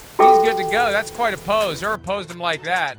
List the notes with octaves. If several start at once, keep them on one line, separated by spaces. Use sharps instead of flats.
F#4 G4 A4 E5 G5 D6